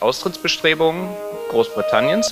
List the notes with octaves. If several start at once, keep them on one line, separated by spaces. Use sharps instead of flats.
D#4
D#4
G#3
A#4
D#5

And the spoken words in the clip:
Austrittsbestrebungen Großbritanniens